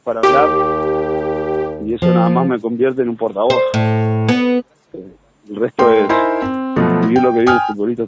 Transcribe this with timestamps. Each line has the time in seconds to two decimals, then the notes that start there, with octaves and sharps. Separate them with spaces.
0.23 D#2 G4 D6
2.02 F3
3.50 C5
3.74 A2
4.28 B3
5.78 A3 A#4 G5 C6
6.09 D#4 E4 A#4 C5 G#5 C6
6.42 C4
6.76 B2 F3 F#3 A3 B3
7.16 G5
7.47 G5 G#5 D#6 F6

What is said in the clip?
para hablar y eso nada más me convierte en un portavoz. Eh, El resto es vivir lo que vive un futbolista